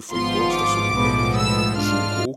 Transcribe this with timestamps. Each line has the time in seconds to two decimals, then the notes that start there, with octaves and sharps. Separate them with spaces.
0.11 G#1 G#2 F3 B3 F4 C6
0.53 D6
0.96 B1 A2 F3 G#3 B3
1.37 E6
1.78 G#2 G#3 D4 F4 F6